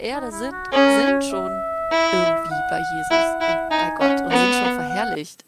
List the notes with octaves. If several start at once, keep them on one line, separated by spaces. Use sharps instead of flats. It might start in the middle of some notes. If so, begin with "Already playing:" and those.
D#4
E4
F#4
C#4 G#4
A#4
C#5
E5
E4
F#5
E4 F#5
E4
D#4 G#5
C#4 F#5
B3
F#5